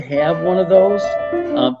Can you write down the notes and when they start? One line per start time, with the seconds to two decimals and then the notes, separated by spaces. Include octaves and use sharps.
0.16 D5
0.45 E5
0.74 E5
0.89 D5
1.04 E5
1.19 D5
1.32 F4
1.50 D4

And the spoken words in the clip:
have one of those, um,